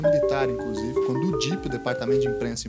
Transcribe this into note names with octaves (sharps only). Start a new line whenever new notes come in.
D4 D5
G4
G4
D4
E4
G4
E4
A4
C#4
C#4
C5
G#4
C#4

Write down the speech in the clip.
militar, inclusive, quando o DIP, o Departamento de Imprensa